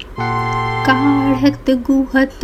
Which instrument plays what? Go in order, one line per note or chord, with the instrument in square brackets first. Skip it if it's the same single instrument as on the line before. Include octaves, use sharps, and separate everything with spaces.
[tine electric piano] A#2 F#5 [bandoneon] G4 A4 [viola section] C6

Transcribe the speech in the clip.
काढ़त गुहत